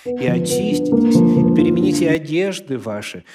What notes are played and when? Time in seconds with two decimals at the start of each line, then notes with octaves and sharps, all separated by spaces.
0.05 B3
0.27 F3
0.49 B3
0.71 D4
0.92 A#3
1.15 F3
1.36 F3
1.58 F4
1.81 D3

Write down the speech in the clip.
и очиститесь, и перемените одежды ваши.